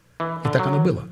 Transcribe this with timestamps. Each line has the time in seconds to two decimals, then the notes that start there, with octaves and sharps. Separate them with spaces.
0.20 E3
0.45 D3
0.59 F#3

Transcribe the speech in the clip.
И так оно было.